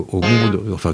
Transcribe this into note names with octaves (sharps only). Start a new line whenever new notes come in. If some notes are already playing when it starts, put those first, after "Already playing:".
F3 G#3